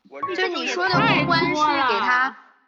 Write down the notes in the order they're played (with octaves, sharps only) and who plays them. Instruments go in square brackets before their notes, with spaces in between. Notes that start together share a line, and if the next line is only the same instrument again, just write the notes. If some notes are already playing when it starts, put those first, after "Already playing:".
[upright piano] C#6
B5
D2 C#3 F3 G#3 C4 C6
C6
B5
A#5
C6
B5
A5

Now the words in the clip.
就你说的公关是给他